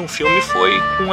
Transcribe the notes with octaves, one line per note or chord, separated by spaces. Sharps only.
C5
D5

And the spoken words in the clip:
um filme foi com